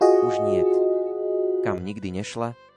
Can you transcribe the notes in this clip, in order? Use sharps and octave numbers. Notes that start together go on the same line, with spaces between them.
F4 F#4 G#4 D#5